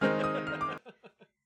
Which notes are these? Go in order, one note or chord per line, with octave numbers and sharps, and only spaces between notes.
D#3 G#3 C4 D#4 F6
D#6
F6
D6